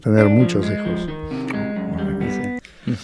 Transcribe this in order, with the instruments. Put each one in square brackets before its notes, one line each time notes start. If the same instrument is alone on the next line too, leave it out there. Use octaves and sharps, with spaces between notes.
[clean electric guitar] D4
F3
G#3
F3
D#3
C3
G#3
F#2
G3
B3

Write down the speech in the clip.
tener muchos hijos. Oh, madre mía. Sí.